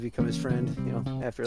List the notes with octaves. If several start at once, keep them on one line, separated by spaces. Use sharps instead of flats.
C#3 E3 A#3 C#4
C#3 E3 A#3 C#4
C3 G3 C4
C3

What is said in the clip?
become his friend, you know, after